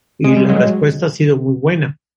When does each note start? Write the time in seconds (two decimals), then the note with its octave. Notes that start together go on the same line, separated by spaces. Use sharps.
0.24 G#3
0.36 G3
0.49 F#3 G#3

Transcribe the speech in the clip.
y la respuesta ha sido muy buena.